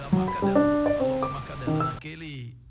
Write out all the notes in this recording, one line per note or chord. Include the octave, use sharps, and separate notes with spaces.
F#3
B5
G3
D4
D5
C4
D6
D#3
E6